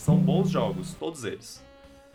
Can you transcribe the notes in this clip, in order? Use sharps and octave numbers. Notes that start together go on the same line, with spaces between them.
D#3 F#3